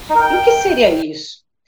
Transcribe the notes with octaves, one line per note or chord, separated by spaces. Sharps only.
D#4
A#4
G5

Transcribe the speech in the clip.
E o que seria isso?